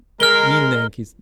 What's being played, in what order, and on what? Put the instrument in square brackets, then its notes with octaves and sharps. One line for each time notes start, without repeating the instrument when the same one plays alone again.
[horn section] G#3 A#4 [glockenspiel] F6 G7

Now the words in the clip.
mindenki